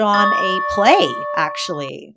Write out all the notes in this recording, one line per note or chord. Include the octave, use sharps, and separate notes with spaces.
D5 C#6 D#6 A6